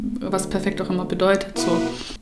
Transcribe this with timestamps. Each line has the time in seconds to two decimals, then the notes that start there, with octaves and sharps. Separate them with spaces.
0.24 D2
1.56 B2 A#3 B3 E4 B4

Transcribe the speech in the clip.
was perfekt auch immer bedeutet. So.